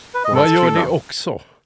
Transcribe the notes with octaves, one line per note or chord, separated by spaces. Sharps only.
B4
D#5
A4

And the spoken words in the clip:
Man gör kvinna. det också.